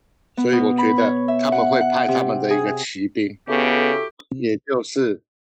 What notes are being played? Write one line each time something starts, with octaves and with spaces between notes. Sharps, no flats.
B3
B2
B5
C#5
E5
F#5
F#5
C3
G#4
C#3 B3 E4 F#4 G4 A4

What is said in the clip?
所以我觉得他们会派他们的一个骑兵，也就是